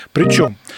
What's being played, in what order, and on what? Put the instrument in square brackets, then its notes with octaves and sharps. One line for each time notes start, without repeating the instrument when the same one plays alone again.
[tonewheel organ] C3 G3 A#3 D#5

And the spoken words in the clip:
Причем,